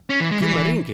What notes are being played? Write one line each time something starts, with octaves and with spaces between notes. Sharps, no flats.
C#4
E3
G#3
E3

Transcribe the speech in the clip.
kümme ringi.